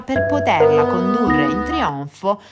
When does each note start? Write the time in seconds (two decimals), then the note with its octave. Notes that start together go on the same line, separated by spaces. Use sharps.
0.15 G2 B4 E5 G#6
0.60 B3 A#4
1.27 D2 D#4 D#6 A#6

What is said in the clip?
per poterla condurre in trionfo